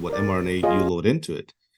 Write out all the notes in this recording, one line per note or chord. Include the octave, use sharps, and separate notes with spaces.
A#4 D5
F4 G#4 C#5 D#5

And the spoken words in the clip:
what mRNA you load into it